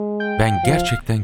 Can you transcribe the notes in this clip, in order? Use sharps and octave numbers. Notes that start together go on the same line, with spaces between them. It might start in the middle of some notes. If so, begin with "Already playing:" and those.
Already playing: G#3
G5
F3 F5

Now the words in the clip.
ben gerçekten